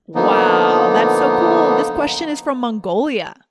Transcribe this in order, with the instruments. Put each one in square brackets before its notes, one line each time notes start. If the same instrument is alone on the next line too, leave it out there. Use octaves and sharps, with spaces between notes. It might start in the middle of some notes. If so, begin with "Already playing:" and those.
[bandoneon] D3 F3 A#3 B3 D#4